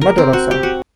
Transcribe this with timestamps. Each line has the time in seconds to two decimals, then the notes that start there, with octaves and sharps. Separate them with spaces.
0.01 A#4
0.18 C4
0.33 F#4
0.51 G4
0.63 F#4